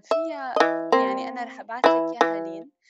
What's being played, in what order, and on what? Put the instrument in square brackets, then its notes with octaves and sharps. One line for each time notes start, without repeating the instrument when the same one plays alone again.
[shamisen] E5
E3 D#5
A#3 C4
E3 E4
E3